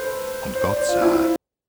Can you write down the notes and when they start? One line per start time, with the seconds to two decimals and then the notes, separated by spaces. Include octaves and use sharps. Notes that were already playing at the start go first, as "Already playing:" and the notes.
Already playing: A4 B4 C5
0.55 C5
0.64 D5
0.77 C5
0.89 F4
1.01 E4
1.10 F4
1.19 C4